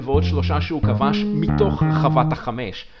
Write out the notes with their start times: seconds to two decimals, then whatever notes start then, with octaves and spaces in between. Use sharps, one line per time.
0.14 F2
0.83 G#2
1.02 G#3
1.48 D2
1.81 D#3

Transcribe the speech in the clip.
ועוד שלושה שהוא כבש מתוך רחבת החמש.